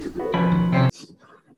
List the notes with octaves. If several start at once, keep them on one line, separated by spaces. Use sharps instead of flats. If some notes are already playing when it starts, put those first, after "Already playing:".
B3 F#4
B2 F3 C#4 B5
D#3
C3 C#4 C5 G5